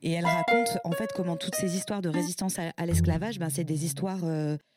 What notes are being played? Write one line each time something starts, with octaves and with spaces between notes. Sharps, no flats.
E5 F5 B5
A#4 F5
C#5
D#5
D4
F2 E3
C#3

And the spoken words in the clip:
Et elle raconte en fait comment toutes ces histoires de résistance à, l'esclavage, ben, c'est des histoires